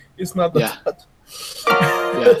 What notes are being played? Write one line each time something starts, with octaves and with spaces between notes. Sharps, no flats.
F3 F#3 F4 A#4 D#5 D6 F6